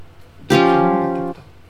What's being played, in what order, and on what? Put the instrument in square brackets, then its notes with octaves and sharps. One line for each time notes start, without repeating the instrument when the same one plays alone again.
[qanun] F3 C#4 F4 G4